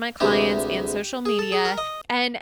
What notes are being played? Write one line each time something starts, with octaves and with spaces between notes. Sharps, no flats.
D2 C3 E3 G#3 G4
G#4
A4
G#4
A#4
D#5